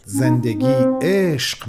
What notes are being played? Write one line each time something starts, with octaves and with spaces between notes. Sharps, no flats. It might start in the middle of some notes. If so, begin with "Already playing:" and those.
C#4
D#4
C4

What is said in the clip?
زندگی عشق